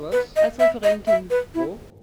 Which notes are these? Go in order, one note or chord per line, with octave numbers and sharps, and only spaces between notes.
B4
D#5
E5
D#5
E5
B4
E4